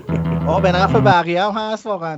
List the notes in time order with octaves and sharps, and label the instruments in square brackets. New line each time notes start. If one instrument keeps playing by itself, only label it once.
[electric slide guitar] E2
E2
E2
E2
E2
C3